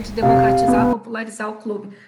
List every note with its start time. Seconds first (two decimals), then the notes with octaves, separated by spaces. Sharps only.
0.22 C3 F5
0.68 B3